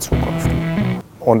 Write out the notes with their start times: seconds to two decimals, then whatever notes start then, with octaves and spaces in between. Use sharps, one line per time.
0.12 C#2 B2 E3
0.44 C#2 B2 E3
0.77 G#3
0.81 B2 F#3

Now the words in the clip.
Zukunft. Und